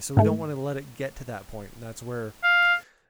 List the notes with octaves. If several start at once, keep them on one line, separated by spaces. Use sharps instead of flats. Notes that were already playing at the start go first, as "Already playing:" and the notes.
G#2 A3
F5